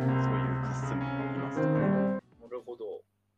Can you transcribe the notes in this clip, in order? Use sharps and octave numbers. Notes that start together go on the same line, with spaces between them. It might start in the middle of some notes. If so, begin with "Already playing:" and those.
Already playing: C3 A#3
C#2
C#2
C#2
C#2
C#3
C#4
G#3
C#3
D#3 C4
A#1
G3
C4